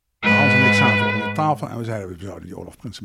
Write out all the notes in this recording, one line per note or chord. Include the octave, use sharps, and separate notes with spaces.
G#2 B4